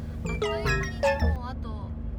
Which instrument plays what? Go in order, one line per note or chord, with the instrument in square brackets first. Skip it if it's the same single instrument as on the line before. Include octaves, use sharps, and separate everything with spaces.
[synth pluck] A1 D7
G#4 E5 A#5
G#1 C3 E6 G#6 A#6 D#7
A#6
C#5 G#5 A5 A6
A#1 D#2 A6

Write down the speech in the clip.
あっという間にねもうあと